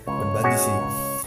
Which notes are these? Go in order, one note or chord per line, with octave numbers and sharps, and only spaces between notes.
C#2 C#5
B2 G#3 C#4 F#4
C#2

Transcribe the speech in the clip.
berbagi sih